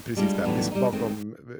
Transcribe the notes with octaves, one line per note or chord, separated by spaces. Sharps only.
G3 G#3 D4 E4 F4
D#2 A2 E3 F#3 B3 D4
G3 D#4
D#3 G#3 A3 C4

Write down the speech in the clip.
precis det här, bakom eh,